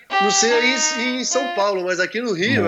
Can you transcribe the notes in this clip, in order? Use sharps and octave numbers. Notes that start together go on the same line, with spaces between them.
G4
D#4
F4